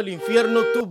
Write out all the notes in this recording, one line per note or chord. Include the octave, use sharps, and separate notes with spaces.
G4 A#4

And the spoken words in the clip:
el infierno, tú